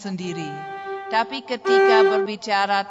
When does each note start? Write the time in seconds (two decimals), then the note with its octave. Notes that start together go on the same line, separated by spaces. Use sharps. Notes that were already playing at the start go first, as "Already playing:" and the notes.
0.26 G4
1.66 G4